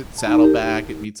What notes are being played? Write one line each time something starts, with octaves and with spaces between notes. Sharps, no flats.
A5
D#4
A#4
G4